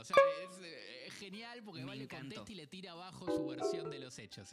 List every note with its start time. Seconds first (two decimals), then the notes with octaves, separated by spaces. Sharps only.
0.13 C#5 D6
3.27 D#4 E4 F#4 B4 D5 G#5
3.60 F4 G4 G#4 A#4 E5 F#5
3.85 A4